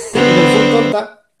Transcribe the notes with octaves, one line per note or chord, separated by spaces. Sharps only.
D3 B3 C4